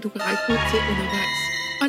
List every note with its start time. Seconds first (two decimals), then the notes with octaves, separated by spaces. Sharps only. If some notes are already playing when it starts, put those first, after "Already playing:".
0.20 D#5 A5 F6
0.50 D2 G#5 A#5 C#6
0.65 B5
1.10 A#6 C7